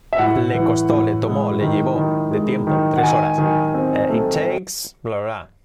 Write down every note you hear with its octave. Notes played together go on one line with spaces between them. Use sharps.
E5
A2 F#5
E3
A2
G#3
D#3
D#3
G#3
D#3
F#5
D#3 G#5
D#3
C4
A3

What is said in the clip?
Le costó, le tomó, le llevó de tiempo, tres horas. Uh, it takes, bla, bla, bla.